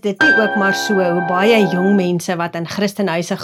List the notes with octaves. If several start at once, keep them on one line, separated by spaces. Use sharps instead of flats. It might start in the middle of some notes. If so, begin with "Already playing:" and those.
C#2 C#3 G5 G6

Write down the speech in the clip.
dit nie ook maar so hoe baie jong mense wat in Christenhuise